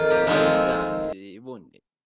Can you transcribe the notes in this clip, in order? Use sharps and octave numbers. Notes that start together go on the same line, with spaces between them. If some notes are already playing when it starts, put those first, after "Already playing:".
Already playing: F2 D#3 A#3 F4
G4 A#4
F2 D#3 G#3 C4 F4 G#4